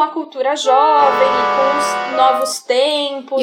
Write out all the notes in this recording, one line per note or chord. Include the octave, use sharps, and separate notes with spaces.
A4
F3 G#3 B3 F#4 D5 B5
D#5